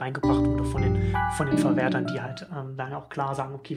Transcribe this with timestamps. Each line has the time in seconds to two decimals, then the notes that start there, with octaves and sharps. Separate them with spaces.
0.23 C#2 B2 D4 G4 D5 B5
0.77 A#1 G2 F3 G4 C7
1.14 G5 G#5 B5 D6 F#6 B6
1.51 C#3 F3 G3 A3 D4 D#4
1.81 F3 F#3 D4
2.05 E5 F6